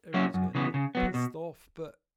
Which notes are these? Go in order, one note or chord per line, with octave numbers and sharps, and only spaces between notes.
F#3 A#3 C#4 E4
F#2
C#3 E3 B3
C#3
F#3 B3
B2